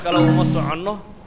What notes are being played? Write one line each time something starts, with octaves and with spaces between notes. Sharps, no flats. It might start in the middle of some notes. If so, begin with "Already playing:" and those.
C#3 F3 G3 A#3 D#4